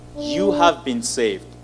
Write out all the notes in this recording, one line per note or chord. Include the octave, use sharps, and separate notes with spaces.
D4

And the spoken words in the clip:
You have been saved.